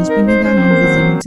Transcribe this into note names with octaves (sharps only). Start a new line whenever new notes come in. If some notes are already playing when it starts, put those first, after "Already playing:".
Already playing: C4 D#4
A#4
C5
C#4 C5
C4
A#3
F#3
F#3